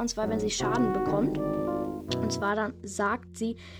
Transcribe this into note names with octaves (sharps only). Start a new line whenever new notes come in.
E1 G#2 F#3
G#1 C3 E4 F#4 F#5
G#1 D3 D#3 G3
D5
F4
F#2 B2 E4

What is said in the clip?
Und zwar, wenn sie Schaden bekommt. Und zwar dann sagt sie,